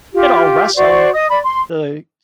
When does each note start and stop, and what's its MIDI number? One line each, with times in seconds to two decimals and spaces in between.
0.14 0.69 65
0.14 0.69 67
0.76 1.11 66
0.76 1.11 72
0.76 1.11 74
0.76 1.11 85
1.13 1.26 75
1.13 1.26 87
1.30 1.39 74
1.30 1.39 83
1.44 1.61 84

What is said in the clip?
It all rests on the